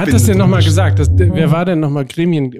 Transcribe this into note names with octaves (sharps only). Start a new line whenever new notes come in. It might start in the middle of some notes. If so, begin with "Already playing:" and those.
G2
A2
C3
B2
G2
E2
F#2
G2
F#3
E3
D3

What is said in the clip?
Wer hat das denn nochmal gesagt? Das, wer war denn nochmal Gremien?